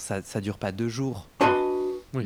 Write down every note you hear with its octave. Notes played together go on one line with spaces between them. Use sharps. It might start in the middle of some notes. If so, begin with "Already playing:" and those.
D4 F#4 B4 D#5 G#5 C6